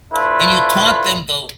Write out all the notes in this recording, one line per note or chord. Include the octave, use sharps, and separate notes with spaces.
F3 A3 D4 E4 F4 B4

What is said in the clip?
and you taught them the,